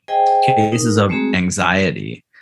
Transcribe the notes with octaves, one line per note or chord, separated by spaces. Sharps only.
G#4 C5 D#5 G5 G#5
D#4 A#4
G#3 A3 C4 F#4 G#4 A#5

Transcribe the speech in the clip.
cases of anxiety